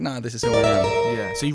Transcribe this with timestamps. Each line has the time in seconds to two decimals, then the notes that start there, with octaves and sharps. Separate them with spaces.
0.43 A#4
0.54 D5
0.64 E5
0.74 C#5
0.84 A#4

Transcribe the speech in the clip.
nah, this is who I am. Yeah, so you